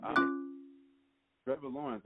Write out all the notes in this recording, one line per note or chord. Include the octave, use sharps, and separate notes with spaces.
C#4 F4 D6 F#6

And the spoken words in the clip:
You're I- there. Trevor Lawrence,